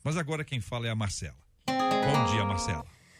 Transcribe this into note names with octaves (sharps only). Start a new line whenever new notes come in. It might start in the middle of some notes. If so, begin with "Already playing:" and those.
C4
G#4
G#3
B4
A#3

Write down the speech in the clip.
Mas agora quem fala é a Marcela. Bom dia, Marcela.